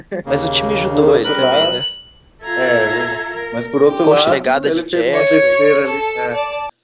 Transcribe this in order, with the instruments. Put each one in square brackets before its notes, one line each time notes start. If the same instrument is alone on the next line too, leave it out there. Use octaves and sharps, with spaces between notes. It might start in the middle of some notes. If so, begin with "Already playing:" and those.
[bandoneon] D#2 C#3 A#3
[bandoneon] G3 A#4 B4 [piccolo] F#7
[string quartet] F4 A4 E5 A#5 G#6
A#4
G4
[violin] C#5
A4
D5 A5